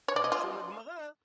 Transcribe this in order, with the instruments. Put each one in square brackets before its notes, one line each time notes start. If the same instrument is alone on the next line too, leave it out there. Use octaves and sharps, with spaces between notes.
[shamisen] C#5
D5
D#5
F4